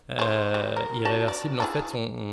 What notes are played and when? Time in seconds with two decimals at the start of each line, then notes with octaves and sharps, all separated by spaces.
0.19 G#4 C5
0.54 G3
0.76 A#4
1.05 F#4 D5 A5
1.28 D5
1.60 E4 G#4 A4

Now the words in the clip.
Euh, irréversible, en fait, on,